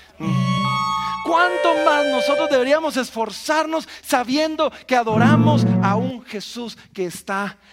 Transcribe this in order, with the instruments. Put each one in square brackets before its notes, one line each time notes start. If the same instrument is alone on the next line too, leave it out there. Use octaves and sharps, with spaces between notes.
[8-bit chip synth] C3 F#3 G3 [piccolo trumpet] C#6
[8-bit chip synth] A5 D#6
[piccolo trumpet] A#4 [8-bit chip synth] C5 D5
[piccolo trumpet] G5
[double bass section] A#2 E3 F3 A3 A#3
F#3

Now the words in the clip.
¿Mm? ¿Cuánto más nosotros deberíamos esforzarnos sabiendo que adoramos a un Jesús que está